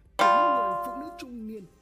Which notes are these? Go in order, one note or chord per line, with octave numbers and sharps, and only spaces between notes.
G3 F4